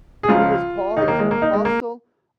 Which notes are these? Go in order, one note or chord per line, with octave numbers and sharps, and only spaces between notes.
G#4
C#2 C#3 F3 F4
D#2 D#3 D#4
A#3
G#3
A#3
D#4
G#3
A#3